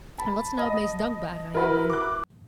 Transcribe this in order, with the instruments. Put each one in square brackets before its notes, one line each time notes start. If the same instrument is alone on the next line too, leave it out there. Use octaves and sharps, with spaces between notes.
[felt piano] A5 B5
[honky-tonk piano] D#5 D#6
[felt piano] E4 F#4 [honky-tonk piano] A#4 B4
[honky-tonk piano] D6 F#6